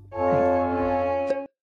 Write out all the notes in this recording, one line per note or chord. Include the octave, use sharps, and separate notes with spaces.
F2 F4 A4 C#5 G#5
C#4